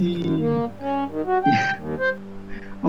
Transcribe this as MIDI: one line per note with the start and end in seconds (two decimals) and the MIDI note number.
0.15 0.35 42
0.38 0.65 58
0.80 1.04 61
1.09 1.22 51
1.26 1.38 66
1.45 1.72 79
1.75 1.95 39
1.99 2.09 72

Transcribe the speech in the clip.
e. A